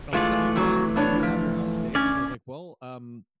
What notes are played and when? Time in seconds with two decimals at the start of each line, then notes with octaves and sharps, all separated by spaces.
0.13 E3 G#3 A3 F4 D5
0.56 F2 F#3
0.96 B3 D4 C#5
1.23 F3
1.95 C#4 D5 G#5